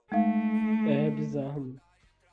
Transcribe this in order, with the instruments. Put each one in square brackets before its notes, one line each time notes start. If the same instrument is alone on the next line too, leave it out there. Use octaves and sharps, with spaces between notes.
[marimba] G#3 D#4 F5 [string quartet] A3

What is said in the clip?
É bizarro, mano.